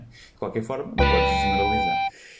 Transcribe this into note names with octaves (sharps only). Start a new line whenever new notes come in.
C#2 B4 G5 B5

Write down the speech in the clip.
De qualquer forma, não podes generalizar.